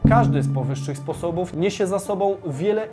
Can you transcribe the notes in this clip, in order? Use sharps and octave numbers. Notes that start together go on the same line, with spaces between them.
C#3 A3 A#3 C#4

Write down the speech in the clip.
Każdy z powyższych sposobów niesie za sobą wiele